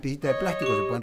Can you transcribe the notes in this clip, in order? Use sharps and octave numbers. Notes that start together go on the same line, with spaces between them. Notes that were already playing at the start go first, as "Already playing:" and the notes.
C#5 D#5
G4 C#6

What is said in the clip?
piecitas de plástico, se pueden